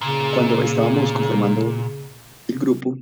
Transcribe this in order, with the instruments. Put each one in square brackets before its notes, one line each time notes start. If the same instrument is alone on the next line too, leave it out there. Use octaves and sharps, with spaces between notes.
[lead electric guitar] A#2 [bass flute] C#3